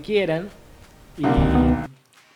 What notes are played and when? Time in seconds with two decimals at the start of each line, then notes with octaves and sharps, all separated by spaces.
1.23 B1 D3 A#3
1.37 D1 C#2 D#3
1.55 B3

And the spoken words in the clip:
quieran. Y